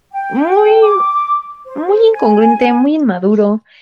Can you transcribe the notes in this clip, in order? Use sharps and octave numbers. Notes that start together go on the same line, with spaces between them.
G5
D6
C5
G#5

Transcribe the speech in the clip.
muy, muy incongruente, muy inmaduro.